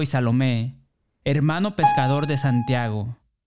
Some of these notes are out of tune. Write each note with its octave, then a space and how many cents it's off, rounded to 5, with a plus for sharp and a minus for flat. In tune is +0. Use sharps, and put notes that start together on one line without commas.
G#5 +0